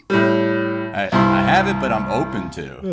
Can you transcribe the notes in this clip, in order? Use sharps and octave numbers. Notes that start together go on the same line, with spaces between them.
A2 G3
C2 G2 E4 C5 C6